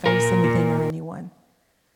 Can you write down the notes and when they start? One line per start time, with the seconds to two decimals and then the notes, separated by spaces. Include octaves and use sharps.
0.06 A#2 A#4
0.44 A#2